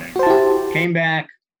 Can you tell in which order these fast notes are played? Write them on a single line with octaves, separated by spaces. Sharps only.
F#4 C5 A5 E4 G4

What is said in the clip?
Dang. Came back,